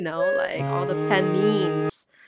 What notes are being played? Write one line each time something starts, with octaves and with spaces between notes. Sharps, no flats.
C#5
C#3
G#4
D#3